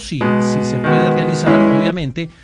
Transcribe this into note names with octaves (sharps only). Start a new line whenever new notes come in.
B2 G#3 B3
D#3 G#3 B3 F#4
E3 G#3 C#4 E4